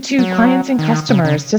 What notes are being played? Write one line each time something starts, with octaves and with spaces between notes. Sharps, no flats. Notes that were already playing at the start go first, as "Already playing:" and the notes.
F#3
D#3
C#3
C#3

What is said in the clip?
to clients and customers to